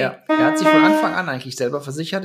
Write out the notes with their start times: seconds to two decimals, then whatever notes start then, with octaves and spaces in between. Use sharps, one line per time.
0.30 D#4
0.65 D#4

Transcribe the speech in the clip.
Ja, er hat sich von Anfang an eigentlich selber versichert.